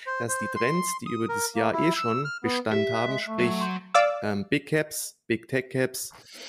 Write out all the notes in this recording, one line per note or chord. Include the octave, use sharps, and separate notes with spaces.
C5
C5
C6
D#6
A#4
A#3
E4
E6
F6
B3
G4 E5
F#6
G#3
A3
F#3
C6 G6
D5 F5 D6 E6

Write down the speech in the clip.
dass die Trends, die über das Jahr eh schon Bestand haben, sprich ähm, Big Caps, Big Tech Caps,